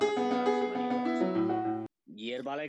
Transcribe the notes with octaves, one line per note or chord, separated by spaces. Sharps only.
G#4
B3
B3
G#4
G#4
B3
B3
E4
F#3
A2
F#4
A2